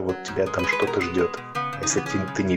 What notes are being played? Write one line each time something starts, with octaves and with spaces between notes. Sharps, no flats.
F#3
G#2
G#3
B4
G#3
B4
B2
A#4
G#3 B3
G#3
B2
C#3 B3
C#3
D#4
E3 C#4
B3
G#3 C#4
C#3